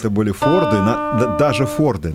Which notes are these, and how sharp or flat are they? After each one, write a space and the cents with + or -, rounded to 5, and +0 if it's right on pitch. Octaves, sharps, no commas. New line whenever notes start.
D4 +30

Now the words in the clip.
это были Форды, на, да, даже Форды.